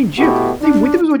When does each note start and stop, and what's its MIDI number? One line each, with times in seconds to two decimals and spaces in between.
0.18 0.52 47
0.18 0.52 57
0.18 0.52 59
0.18 0.52 64
0.18 0.52 66
0.18 0.52 67
0.62 0.97 62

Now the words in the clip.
em dia tem muito episódio